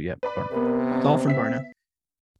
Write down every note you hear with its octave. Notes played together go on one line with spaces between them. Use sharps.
B4 D5 B5
C3 B3 A#4
G#1 C4
C4 E5 B6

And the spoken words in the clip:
Yeah, Barna. It's all from Barna.